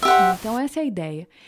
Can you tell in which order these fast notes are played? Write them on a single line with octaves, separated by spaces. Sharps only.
E5 G4 F#5 C5